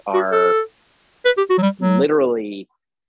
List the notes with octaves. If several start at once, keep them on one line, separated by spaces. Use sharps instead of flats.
F#4
A4
B4
G4
F#4
F#3
G3
F#3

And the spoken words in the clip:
are literally